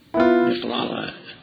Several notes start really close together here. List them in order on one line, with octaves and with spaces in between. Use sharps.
E4 B3 F4